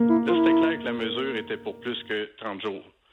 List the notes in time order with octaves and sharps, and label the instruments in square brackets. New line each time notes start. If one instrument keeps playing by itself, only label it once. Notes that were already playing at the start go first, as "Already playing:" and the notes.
Already playing: [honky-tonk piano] A#3
[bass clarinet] E4
F4
E4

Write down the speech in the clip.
là, c'était clair que la mesure était pour plus que 30 jours.